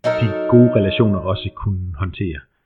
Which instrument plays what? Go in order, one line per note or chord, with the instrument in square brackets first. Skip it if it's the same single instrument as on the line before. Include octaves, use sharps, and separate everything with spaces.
[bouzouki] F#3 D#4 A4 A#4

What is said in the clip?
de gode relationer også kunne håndtere.